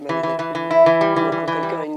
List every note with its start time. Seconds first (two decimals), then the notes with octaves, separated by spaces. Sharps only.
0.09 E3
0.23 E3
0.39 E3
0.55 E3
0.71 E4
0.86 E3
1.01 G3
1.16 E3
1.32 E3
1.48 E3
1.63 G3